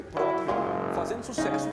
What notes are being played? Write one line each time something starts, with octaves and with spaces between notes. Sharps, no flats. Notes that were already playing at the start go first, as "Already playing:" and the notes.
F#3 E4
F#1 F#3 G#3 F4
C#3 D#4